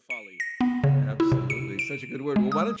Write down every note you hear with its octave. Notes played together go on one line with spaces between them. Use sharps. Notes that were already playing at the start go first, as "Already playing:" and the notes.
C#7
A#6
B3
C#3
E4
C3
C#7
D7
G#3
D#6